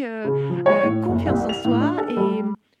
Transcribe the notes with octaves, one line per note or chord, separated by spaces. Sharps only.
C#3
F3
C#5
A2
F#1
C2
F7
A2
D4
A4
G3